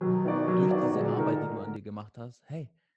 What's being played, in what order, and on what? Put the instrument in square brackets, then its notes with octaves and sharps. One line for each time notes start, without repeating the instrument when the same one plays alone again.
[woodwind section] B2 D#3 [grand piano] F#3
[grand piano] B3 D#4 F#4 D5
F#3
B3 D#4 F#4 D5
[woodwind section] A#2 D3 [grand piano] G#3
[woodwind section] A#2 D3 [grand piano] D#4 A#4